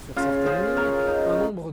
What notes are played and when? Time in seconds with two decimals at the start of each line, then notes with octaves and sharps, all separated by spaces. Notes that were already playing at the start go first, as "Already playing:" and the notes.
0.16 C#3 F4
0.46 C#3 G#4 C5
0.76 C#3 A#4 C#5
1.07 D#4